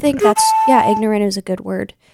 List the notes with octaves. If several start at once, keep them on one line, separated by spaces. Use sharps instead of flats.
G#4
A5